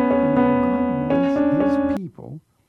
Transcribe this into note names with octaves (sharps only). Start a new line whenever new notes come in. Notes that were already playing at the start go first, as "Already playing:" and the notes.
Already playing: B3 C#4
C#4
B3
C#4
D4
C#4